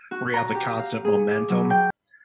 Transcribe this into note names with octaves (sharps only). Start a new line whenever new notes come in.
F#4
A#5
G4
F5
G#4
D6
F#3
G5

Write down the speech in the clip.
where you have the constant momentum